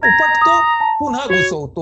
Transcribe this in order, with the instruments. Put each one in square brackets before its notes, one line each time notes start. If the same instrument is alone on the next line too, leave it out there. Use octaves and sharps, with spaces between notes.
[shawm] A#5 [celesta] G#6 A#6
[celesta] D#6
A5
[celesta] F#4 [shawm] C#5